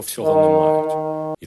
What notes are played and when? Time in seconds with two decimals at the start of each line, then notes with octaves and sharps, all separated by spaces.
0.23 D#3
0.82 D#3